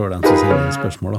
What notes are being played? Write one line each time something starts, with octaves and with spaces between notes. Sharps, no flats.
D#4 F4 G4 G#4 A#4 B4
C#3 C#5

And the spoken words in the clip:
over dem som sender inn spørsmål.